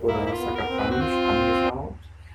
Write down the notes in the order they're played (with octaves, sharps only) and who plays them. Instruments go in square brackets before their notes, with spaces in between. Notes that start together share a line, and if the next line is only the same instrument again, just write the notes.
[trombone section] A#3 [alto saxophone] E4
[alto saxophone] E4
F4
[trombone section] B3
[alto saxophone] A#4
[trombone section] C4
[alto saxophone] B4
F#4
F4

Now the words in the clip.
oder Sucker Punch, angeschaut.